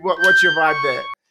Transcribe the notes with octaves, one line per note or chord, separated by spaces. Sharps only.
G6
C#6